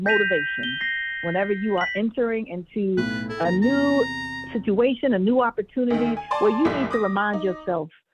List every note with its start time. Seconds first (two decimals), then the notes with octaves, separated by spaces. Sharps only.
0.06 G6 A#6 B6 D#7 F7
0.63 G7
0.81 A#6 C7
1.78 B6 F#7
2.97 B1 A2 B4
3.29 E4 A4
3.44 D#2 A#5
3.62 E2 C3 A#5
5.90 D2 D#3
6.17 G#5
6.31 D5 G#5 A5 C6 D6
6.65 F1 C2 A2 E4 B6
6.91 D6 D#6 A#6
7.33 D#4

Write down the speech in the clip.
motivation whenever you are entering into a new situation, a new opportunity where you need to remind yourself